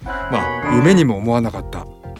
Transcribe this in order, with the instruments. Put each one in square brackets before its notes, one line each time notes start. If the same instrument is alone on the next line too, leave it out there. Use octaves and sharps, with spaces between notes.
[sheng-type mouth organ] C4 C#4 E4 [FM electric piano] F#5 F#6
[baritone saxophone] B2 [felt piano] A#3 G#5 [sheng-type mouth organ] C#5 B5
[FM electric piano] D#2 [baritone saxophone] D3 [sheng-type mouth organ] D4 C#5 [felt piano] B5 D#6 C7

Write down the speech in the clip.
まあ、夢にも思わなかった